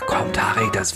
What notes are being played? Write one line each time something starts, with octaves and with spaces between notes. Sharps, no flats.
C5
G#2 F#3 C4 C#5
D#6
C#6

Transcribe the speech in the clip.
komm, Tarek, das